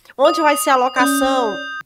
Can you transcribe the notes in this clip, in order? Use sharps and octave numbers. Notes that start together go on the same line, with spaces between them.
D#6
C#4 D5 D#6 G6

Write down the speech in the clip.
onde vai ser a locação.